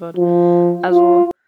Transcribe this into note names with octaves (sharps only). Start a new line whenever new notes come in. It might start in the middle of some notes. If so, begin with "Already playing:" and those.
F3
F4